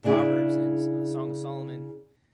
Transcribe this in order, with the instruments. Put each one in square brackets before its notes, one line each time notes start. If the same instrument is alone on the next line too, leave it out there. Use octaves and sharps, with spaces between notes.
[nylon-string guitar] C#3 D4 E4 G#4